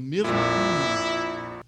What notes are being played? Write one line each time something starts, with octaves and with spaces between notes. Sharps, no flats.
A#1 F2 A#2 E4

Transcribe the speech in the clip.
mesma comunhão